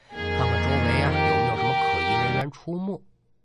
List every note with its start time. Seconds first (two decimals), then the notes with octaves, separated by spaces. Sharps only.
0.13 F2 D#3 A#3 G#4
1.09 G4 A#4
1.57 G4 A#4
2.04 F2 D#3 G3 A#3